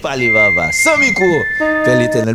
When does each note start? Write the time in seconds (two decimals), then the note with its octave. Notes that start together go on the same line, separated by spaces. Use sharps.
0.19 C7
1.21 A6
1.61 D#4